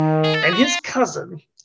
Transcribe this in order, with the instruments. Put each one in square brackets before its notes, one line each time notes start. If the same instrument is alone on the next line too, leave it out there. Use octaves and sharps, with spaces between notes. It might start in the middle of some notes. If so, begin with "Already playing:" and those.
Already playing: [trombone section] D#3
[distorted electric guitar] G#4
A4
G#4
F#4
F4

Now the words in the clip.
And his cousin,